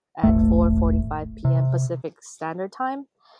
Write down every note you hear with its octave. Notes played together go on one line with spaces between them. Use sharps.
E1 A1 A3
C3